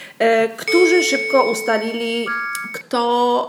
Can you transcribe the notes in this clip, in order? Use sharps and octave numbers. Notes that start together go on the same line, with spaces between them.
A4 C#7
D6 F6 G#6